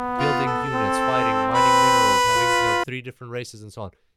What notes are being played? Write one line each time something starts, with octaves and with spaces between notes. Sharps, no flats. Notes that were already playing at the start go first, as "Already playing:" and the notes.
Already playing: B3
F4
A4
C4
B4
F4